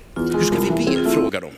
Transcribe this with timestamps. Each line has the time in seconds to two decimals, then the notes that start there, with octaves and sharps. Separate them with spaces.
0.16 E2 F4
0.34 G#3
0.52 C2
0.69 E3
0.87 C4 G#4
0.96 F4
1.05 A3 E4
1.14 C4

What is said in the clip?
Hur ska vi be? frågar de.